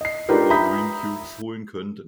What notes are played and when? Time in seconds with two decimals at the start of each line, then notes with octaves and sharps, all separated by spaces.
0.01 D#5 C7
0.29 D4 D#4 F4 G4 A#4 B4
0.50 E5 A#5 B5 D#6 G6 B6